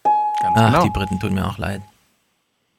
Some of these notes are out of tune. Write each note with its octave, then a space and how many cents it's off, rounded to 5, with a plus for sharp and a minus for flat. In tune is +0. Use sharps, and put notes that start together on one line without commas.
G#5 +20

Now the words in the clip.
Ganz Ach, genau. die Briten tun mir auch leid.